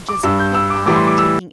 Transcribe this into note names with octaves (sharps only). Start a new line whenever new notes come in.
D6
G2 G3 E6
G6
E6
D6
A2 E3 G3 D6
C6
D6
E6